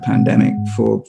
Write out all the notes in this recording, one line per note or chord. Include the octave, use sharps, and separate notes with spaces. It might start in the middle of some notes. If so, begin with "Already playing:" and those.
Already playing: F#5
B2
G#3
G#2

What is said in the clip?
pandemic for